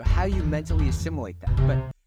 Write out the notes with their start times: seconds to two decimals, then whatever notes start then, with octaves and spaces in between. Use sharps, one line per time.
0.06 E2
0.10 F2
0.32 F2
0.40 E2
0.69 F2
0.79 E2
0.89 F2
1.47 B2
1.57 C3